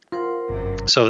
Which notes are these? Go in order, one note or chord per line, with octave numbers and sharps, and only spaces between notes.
F4 A#4 C5 F#5
G1 F#2 C3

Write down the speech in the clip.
So